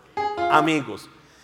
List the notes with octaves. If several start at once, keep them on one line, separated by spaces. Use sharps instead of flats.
G#4
F4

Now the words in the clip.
Amigos.